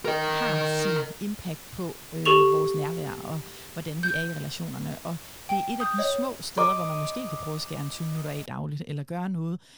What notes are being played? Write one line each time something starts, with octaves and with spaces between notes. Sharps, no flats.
A#4 D#5
G4 A4 C#6 F7
G6
G5
D#6 G6
C#5 D#5
D#5 D6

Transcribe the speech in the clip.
har sin impact på øh, vores nærvær og hvordan vi er i relationerne. Og det er et af de små steder, hvor man måske kunne prøve at skære en 20 minutter af dagligt, eller gøre noget,